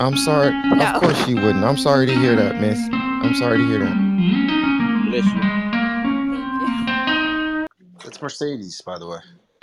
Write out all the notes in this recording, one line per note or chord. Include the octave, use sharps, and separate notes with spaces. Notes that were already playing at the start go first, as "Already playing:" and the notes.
C#4
C#4
C#4
C4
D#4
C#4
C4
A#3
C4
C#4
C#4
G3
F3
C#4
D#4
C#4
A#3
G#3
G3
G#3
G3
G#3
A#3
C#4
C4
A#3
C4
D#4